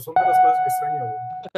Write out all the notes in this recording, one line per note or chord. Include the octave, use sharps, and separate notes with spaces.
F#5